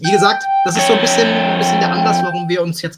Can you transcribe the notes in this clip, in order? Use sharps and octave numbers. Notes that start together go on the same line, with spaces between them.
G5
F2 C#5